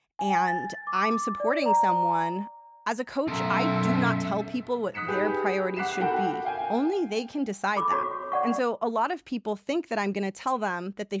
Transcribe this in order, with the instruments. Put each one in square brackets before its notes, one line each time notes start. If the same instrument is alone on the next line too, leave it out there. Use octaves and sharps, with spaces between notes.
[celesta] G#5
A6
D6
D5
A#5
[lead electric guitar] B2 A#4 [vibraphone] F#3 C#4 C6 [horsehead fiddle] A4 E5
[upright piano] D#6 F#6 B6 C#7 E7
D#4 G4 G#4 B4
F#5 D6 F#6 B6 C7 E7
F#4 A4 A#4 F#5 G5 B5
F5 G5 G#5
[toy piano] A4 B5 D6
F#4 A4 C#5 C#6
D5 F#5 C#6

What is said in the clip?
and I'm supporting someone as a coach, I do not tell people what their priorities should be. Only they can decide that. And so a lot of people think that I'm going to tell them that they